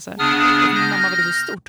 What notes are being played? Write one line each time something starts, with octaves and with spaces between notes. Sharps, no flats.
C#3 B3 D4 D#6 F6
F6 G6 A#6